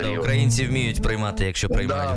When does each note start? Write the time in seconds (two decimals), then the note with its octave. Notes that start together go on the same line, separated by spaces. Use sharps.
0.20 A#2
0.58 G1
0.96 A3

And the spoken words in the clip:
Період. Українці вміють приймати, якщо приймають да.